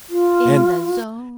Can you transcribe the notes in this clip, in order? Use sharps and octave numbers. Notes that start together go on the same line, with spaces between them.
F4